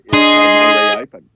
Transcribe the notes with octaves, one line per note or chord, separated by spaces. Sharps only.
D4 G#4 D#5 C6